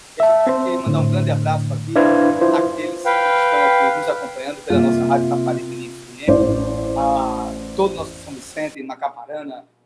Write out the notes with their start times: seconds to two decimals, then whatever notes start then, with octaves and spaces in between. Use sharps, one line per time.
0.20 E5 A5
0.47 C4 C5
0.86 A2 D3
1.96 D4 E4 B4 C5 F5 G#6
2.41 E4 F4 C5
3.06 B4 F5 G5
4.70 C3 A#3 F4
6.28 A1 C5 D5